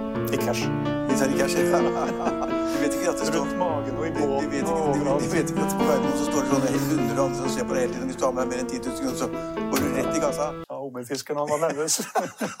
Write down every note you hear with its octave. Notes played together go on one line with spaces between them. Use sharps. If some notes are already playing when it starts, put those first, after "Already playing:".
Already playing: A3 C#4
A#2
A3
D3
D4
A3
F3
F3
A#3
A#3
E4
E4
C#4
C#4
A3
C#4
A2
F3
A3
E4
G3
D3
E3
E3
G3
A#3
D4
D4
C#3
C#3
F4
F4
A3
F3
F3
F3
A#3
A#3
E4
E3
E4
A3
E3
E4
E3